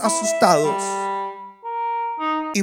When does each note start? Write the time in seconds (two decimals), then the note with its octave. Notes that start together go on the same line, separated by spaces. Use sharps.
0.05 E4
0.23 E5
0.64 G3
1.64 A#4
2.19 D#4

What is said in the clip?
asustados y